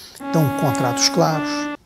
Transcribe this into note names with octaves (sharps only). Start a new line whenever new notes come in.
C#4
D4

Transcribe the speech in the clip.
Então, contratos claros,